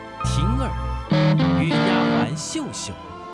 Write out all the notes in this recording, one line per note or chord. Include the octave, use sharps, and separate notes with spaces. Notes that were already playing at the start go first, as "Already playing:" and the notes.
B1 D#6
D#3 G3 C#5
F2 C4
A#3 D4